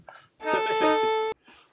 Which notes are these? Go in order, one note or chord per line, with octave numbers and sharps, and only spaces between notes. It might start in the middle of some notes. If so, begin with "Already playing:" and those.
D#4 A4
D#4